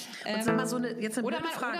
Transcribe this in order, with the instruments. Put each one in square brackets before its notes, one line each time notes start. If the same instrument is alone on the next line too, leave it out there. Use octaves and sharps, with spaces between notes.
[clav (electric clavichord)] E3 A3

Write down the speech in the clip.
Und sag mal so eine, jetzt eine oder, blöde Frage.